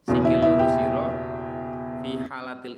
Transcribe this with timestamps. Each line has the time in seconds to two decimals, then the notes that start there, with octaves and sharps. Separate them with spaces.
0.08 F#1 E2 B2
0.25 E4
0.42 E4
0.59 G4